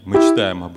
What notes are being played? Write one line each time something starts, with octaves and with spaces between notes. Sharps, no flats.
E4 G4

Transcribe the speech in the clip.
мы читаем об